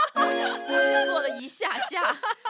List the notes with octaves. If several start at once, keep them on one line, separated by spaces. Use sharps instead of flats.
A#3 C#4 F4 G#4 G#6
C#4 F4 G#4 G6